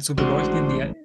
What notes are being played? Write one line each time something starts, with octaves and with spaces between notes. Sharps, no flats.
A1 G#3 D4 F#4 C5